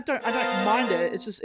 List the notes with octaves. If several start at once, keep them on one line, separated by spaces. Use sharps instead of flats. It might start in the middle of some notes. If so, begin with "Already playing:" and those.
B3 A#4 C5 D#5 F5 A5